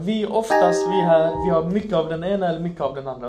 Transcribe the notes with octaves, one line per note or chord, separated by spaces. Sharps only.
D#4 G4 G#5 A#5